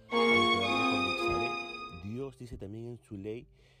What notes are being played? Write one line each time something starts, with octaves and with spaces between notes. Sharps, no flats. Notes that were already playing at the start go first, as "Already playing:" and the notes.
A#3 F4 G#4 C#6
C4 F4 G#4 D#6
A#3 F4 G#4 D#6